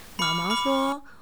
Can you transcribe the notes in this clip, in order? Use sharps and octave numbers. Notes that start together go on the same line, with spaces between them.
B5 D6 F6 C#7
B5 D6 F6